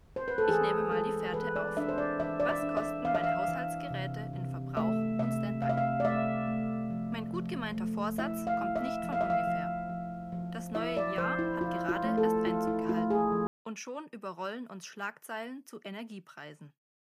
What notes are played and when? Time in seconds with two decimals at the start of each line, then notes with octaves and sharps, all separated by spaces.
0.16 C5
0.28 B4
0.38 A4
0.49 E3 G#4
0.91 G#3 A4
1.34 E3 B4
1.56 D5
1.77 D4 E5
1.89 C5
1.98 D5
2.20 E3 E5
2.40 D5
2.49 E5
2.62 D4
2.77 E5
3.05 E3 F5
3.15 E5
3.24 F5
3.48 E3
3.90 C3
4.33 C3
4.77 A3 E5
5.19 C3 E5
5.62 C3 F5
5.69 E5
5.77 F5
6.00 D5
6.04 A3 E5
6.47 A3
6.90 F3
7.33 F3
7.75 A3
8.18 E4 E5
8.47 F5
8.61 E4
8.76 E5
9.03 F3
9.13 F5
9.21 E5
9.30 F5
9.47 F3
9.89 F3
10.32 F3
10.75 E4 E5
10.97 D5
11.18 F3 C5
11.39 E4
11.61 F3 F4
11.89 F4
12.03 A3
12.18 A4
12.46 E4 F4
12.67 E4
12.89 A3 F4
13.10 G#4
13.32 F3